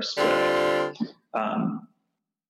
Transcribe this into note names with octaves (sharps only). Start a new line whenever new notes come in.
D3 G3 C4 F4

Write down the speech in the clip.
spiff. Um,